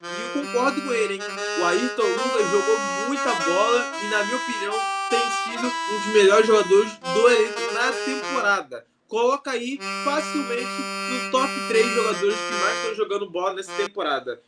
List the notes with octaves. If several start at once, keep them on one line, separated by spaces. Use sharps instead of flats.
F3
G3
G#3
G3
G#3
A#3
C4
C#4
C#4
E4
C#4
E4
G4
G4
G4
E4
F4
E4
E4
C4
A#3
G#3
A#3
G#3
A#3
G#3
F3
G3
G3
G3
G3
G3
F3
F3
F3
F3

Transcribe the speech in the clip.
E eu concordo com ele, hein? O Ayrton Lucas jogou muita bola e, na minha opinião, tem sido um dos melhores jogadores do elenco na temporada. Coloca aí facilmente no top 3 jogadores que mais estão jogando bola nessa temporada.